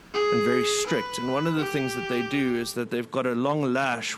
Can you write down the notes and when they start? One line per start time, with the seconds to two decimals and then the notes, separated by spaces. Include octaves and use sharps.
0.14 G#4
0.86 B4
1.58 G4